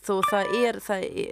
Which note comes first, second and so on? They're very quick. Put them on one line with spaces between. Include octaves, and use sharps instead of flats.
D6 D5 B5